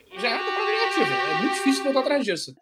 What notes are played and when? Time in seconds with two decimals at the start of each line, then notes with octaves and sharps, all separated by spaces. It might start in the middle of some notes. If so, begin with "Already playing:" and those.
0.15 F#4 G4